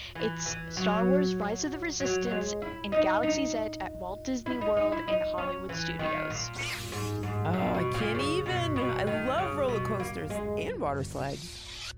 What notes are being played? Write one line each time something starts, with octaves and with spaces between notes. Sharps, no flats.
E3
E3
F#3
F#3
F#3
G#3
E4
D#4
D#4
E4
D#4
D#4
E4
D#4
C#4
E3
D#3
A#2
G#2
G#2
A#2
B2
A#2
C#3
B2
B2
D#3
C#3
B2
A#3
G#3